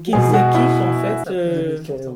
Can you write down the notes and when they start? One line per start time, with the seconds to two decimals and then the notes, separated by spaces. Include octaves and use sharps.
0.13 B2 G#4
0.33 F#4
0.55 E4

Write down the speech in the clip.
Qu'ils équipent en fait